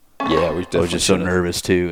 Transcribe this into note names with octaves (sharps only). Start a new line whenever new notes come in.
C#4
B3
C#5
C5
B3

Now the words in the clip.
Yeah, we I was just so nervous, too.